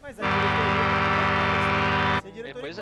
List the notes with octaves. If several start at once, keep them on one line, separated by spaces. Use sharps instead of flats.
E2 G#2 D#3 G3 G4